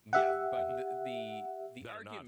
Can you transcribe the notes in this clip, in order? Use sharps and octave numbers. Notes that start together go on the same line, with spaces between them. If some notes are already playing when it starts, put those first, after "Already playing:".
G4 E5 F#5